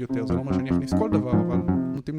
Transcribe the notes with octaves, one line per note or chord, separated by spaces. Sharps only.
C3
F2
F#2 C4
F2
F#2 D#4
G#2
G#2 F3
F#2
F#2
C3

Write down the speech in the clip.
יותר. זה לא אומר שאני אכניס כל דבר, אבל נוטים